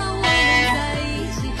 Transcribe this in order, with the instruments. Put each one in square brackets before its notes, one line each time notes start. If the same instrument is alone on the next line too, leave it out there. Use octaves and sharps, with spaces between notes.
[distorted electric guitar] B3 [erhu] B5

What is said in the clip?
我们在一起。